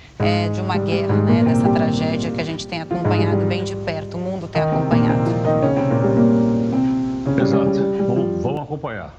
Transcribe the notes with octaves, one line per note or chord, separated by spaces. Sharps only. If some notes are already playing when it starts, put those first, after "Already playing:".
G#2 G#3
G3
G3
G#2 G#3
A#2 A#3
A#3
C3 C4
G3 G4
F3 F4
G#2 G#3
G3
G3
D#3 D#4
C3 C4
A#2 A#3
C3 C4
F3 F4
D#3 D#4
C#3 C#4
C3 C4
A#2 A#3
G3
A#2 A#3
C3 C4
C#3 C#4
G3
G3
G3
G3
G3
F3